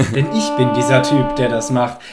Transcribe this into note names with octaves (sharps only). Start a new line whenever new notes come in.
D4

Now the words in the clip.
denn ich bin dieser Typ, der das macht.